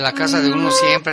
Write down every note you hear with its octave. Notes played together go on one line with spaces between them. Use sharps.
C#4
C5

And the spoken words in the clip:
la casa de uno siempre